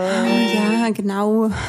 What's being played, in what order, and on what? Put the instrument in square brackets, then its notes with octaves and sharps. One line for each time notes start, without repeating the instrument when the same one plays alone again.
[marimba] G3 [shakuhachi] F4 [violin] A#4 A5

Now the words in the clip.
Oh ja, genau.